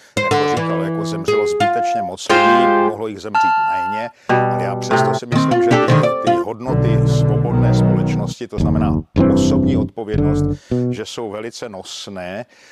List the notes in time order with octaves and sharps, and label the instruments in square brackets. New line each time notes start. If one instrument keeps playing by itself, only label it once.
[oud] C5
D3
E3
G#4
F4
[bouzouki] G#3 F4 G4 C5
[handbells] A5 F6
[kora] B2 G3
A2 C3
[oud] D#3 C4
F4
D4 G4 A4
D3 D#3 C4
D5
F4
[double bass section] B1 D3
B1 D#3 F#3 B3
[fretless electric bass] F#1 D#2
F1 G2 E3 C4
F#1 D3
B2